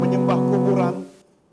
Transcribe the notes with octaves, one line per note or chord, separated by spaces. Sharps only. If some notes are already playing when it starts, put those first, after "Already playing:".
Already playing: C#3 F#3 B3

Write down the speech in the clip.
menyembah kuburan